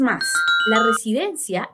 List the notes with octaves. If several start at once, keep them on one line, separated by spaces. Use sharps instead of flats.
G6
F6
F6
F#7
D#6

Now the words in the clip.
más, la residencia